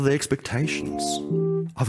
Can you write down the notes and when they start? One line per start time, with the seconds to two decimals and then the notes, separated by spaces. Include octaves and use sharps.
0.62 D2
0.91 F5
1.30 E3 G4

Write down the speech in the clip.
the expectations of